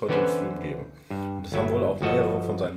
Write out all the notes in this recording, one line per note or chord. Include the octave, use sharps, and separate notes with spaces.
D3 E3 B3 C#4 B4 C5
G2
G1 F#3 E4
G1 F3 F#4 A4 D#5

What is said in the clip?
heute im Stream geben. Und das haben wohl auch mehrere von seinen